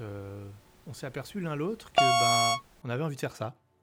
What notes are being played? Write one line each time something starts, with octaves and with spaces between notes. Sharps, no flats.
F5 C#6